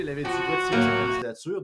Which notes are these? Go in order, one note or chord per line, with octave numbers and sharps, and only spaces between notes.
F3 F#4
A2 F#3 A#3